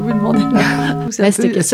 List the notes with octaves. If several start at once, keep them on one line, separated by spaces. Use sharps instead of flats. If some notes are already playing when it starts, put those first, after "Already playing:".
Already playing: D#3
A3
C#4
D#3
D#3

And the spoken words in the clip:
vous demandez là. C'est